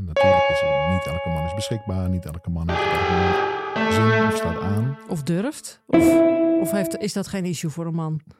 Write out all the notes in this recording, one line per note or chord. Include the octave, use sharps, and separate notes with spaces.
C#5 G#5
G4 G#4
A3
E4